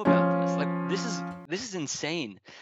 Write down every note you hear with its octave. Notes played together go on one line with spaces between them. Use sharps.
F3 C#4